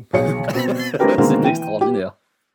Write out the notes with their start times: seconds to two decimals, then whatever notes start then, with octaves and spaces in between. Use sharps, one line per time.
0.13 B1 G#4 C#5 C#7
0.53 B2 C4
0.99 A3 C4 D4 G4 A#4 B4
1.18 B2 D3 D#3 G#3 A#3 C4
1.43 E3 G5 D#7
1.81 G4